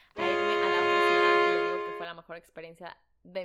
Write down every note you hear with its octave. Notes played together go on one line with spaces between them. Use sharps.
F4 G#4 C#5 D#5